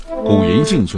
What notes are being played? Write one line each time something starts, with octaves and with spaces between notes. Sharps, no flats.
E4
C4
A3